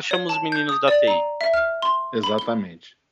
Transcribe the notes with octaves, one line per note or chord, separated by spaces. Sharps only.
C#5
A5
G6
D#6
D5
A#5
E5
F6
C6
B5
G7